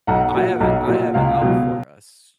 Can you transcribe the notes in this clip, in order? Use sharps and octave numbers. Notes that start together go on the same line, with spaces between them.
B1 F#5
A#2 F#3
B1
A#2 F#3
C#2 F5
B2 F#3